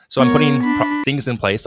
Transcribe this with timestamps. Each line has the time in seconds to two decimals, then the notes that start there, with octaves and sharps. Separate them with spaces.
0.19 B3 A#4 C#5
0.63 D4 B5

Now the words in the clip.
So I'm putting things in place.